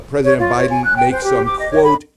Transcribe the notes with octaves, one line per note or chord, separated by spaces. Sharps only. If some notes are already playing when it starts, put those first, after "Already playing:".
C#5
F4
C#5
G#5
F#6
G5
C5
G4
D6
D#5
C#5
B5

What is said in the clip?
President Biden makes some quote